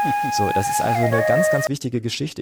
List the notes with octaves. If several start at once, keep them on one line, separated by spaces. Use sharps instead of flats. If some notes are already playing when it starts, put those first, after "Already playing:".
Already playing: G#5
G#5
F5
D#5
C#5
D#5